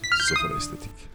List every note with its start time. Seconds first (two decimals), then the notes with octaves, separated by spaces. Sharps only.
0.04 B6
0.12 F6
0.20 G6
0.28 C7
0.36 D#6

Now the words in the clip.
Sıfır estetik.